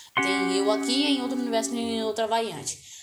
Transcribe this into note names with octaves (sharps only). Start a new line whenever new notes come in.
C#4 G4 F#5 C6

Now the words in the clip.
tem eu aqui em outro universo tem outra variante